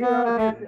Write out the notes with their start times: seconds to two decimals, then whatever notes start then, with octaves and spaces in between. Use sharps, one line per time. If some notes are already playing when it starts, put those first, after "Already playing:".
0.02 B3
0.24 A#3
0.37 A3